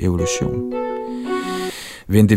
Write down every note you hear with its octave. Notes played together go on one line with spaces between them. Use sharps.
F#4 B4
F#4
B3
A4 B4
F#4
B3
C#4 F#4
F#3